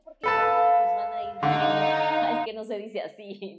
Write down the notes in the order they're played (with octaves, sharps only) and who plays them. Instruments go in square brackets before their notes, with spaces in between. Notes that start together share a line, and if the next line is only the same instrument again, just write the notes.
[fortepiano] A4 B4 A5 [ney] F5
[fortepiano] D3 [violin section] D#4